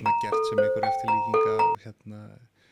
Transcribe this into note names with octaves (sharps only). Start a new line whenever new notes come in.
A#5
A4
C5
G5
A#5
A4
A#5